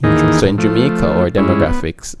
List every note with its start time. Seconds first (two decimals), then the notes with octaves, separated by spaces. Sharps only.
0.04 D#2 D#3 E3 A#3 D#4 G#4
0.58 F3 A3
1.37 G2 G#3 C#4 E4
1.67 B3